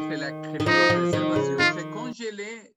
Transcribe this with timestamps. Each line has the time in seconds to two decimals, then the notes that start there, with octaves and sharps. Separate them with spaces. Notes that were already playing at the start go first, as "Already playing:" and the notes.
Already playing: D#3
0.60 D#3
0.66 F3 D#4
0.90 F3
1.13 D#3
1.36 C#3
1.59 D#3 F4